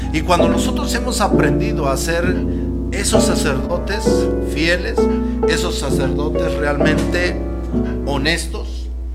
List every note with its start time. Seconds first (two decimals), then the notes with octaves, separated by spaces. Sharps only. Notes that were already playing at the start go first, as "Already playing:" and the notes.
Already playing: F1 F2 D3
0.39 G#1 G#2 F#3 B3 D5
1.31 D2 D3 F3 A3 D4
2.23 F#1 F2 F3
3.14 C#2 B2 A3 D5
4.06 G#2 F#3 C#4 F4 B4
4.97 B1 B2 A3 A4
5.43 A4
5.89 F2 D3 F3
6.35 C#5
6.80 G#2 F3 G#3 C#4 D5
7.72 B1 A2 F#3 A3